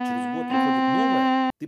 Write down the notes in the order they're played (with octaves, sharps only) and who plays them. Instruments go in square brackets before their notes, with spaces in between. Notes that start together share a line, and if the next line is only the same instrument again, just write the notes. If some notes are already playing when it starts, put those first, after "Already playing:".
Already playing: [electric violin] B3
C4